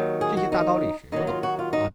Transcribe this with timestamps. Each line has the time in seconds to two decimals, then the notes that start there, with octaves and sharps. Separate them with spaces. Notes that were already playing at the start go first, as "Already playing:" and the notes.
Already playing: D#2 D#3 F#3
0.21 G#4
0.37 F#4
0.52 D#4
1.12 D#2 D#3 F#3 D#4
1.27 F4
1.43 F#4
1.59 F4
1.73 D#4